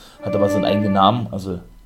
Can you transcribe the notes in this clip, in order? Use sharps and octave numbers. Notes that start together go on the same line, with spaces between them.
D4 D5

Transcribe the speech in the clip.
hat aber seinen eigenen Namen, also